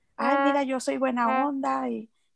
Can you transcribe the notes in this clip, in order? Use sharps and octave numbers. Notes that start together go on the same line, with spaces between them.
C#4
C4